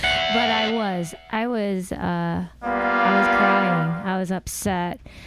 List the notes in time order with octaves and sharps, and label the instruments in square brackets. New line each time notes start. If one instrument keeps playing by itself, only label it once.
[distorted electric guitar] E5 F#5
[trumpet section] G3 A#3 B3 F4 D5 F5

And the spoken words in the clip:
But I was, I was, uh, I was crying. I was upset.